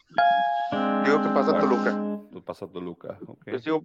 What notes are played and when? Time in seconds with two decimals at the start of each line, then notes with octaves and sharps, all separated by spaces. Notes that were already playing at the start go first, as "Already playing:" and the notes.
0.18 F5 G#5
0.72 G#3 C4 D4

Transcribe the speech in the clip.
Digo que pasa Toluca. Tú pasas Toluca, ok.